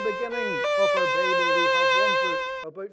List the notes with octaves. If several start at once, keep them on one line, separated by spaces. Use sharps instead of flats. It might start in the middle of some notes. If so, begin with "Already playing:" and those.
Already playing: C5
B4
D5
C5